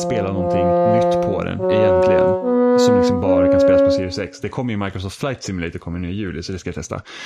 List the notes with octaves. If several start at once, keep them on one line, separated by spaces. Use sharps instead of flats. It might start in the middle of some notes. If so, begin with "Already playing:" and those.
Already playing: F3
F3
F#3
B3
C#4